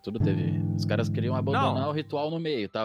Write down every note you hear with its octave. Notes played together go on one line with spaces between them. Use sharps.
G#2 D3 E3 D4